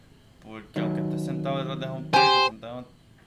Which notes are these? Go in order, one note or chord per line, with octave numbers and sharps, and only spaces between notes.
D#3 F#3
G4 C5 G#5